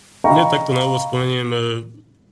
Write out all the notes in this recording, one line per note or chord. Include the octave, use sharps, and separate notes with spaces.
D#5 F5 G5 A#5 B5 C#6